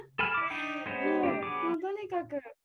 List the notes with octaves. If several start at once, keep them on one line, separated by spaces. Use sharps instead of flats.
A4 G#5 B5 F6
E4 D6
D4 D#4 G5
G#3 B3 C5 C#5
D4 D#4 G4
F#3 B3 G#4 D6